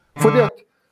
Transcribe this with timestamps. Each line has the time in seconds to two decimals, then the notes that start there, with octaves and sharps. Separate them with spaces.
0.17 D3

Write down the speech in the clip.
Fordi at